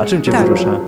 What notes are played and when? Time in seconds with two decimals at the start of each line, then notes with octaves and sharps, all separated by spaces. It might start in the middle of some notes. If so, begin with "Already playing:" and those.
Already playing: G#3
0.27 F#3
0.39 F3
0.51 F#3